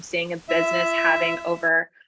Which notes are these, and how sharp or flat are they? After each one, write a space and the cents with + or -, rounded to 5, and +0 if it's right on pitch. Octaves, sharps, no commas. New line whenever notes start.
E4 +45 E5 +0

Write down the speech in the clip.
seeing a business having over